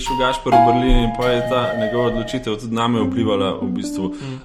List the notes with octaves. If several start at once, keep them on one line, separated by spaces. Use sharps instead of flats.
A#5
E4 F5 G#5
D#5
G2 C4 C#4
B3
D4